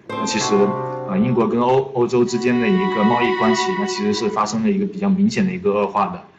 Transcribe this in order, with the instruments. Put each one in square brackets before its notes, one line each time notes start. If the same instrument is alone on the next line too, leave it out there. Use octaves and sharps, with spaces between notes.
[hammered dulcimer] F3 C6 [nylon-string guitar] C4 C5
[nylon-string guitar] C3 [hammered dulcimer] D4 F#4 F5
[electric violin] F#4 B5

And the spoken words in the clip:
那其实啊，英国跟欧欧洲之间的一个贸易关系，那其实是发生了一个比较明显的一个恶化的。